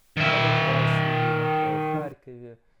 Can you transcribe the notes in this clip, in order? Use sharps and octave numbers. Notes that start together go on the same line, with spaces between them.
D#3 E5